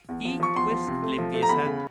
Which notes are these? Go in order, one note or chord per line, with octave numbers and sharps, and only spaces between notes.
E2
F3
F3 C#6
E2 C6
F3
C3
A3
F3
A3
A#5
E2 B5
C#3